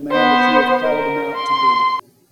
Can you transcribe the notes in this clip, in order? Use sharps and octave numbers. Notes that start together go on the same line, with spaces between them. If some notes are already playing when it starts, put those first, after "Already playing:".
B3 C5
A#4
C6